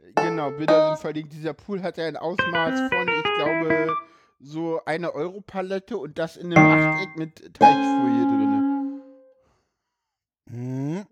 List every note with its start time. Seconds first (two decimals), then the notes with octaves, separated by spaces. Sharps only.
0.17 A4
0.68 D#4
2.39 C5
2.55 B4
2.67 C4
2.92 B4
3.08 A#4
3.25 G#4
3.46 E4
3.70 E4
3.89 D6
6.56 D#3 C7
7.61 C#4 C5 G#5